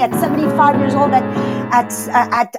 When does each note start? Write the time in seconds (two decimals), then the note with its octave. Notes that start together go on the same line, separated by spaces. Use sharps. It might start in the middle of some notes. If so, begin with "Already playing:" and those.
Already playing: B2
0.11 E2 A2 D3 F#3
0.43 B2 G#3 C#4
0.73 G#2 B2 G#3 C#4
1.04 B2 G#3 C#4
1.35 B2 G#3 C#4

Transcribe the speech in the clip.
at 75 years old at, at, uh, at